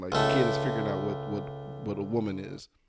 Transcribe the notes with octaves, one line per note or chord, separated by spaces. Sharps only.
C#2 A3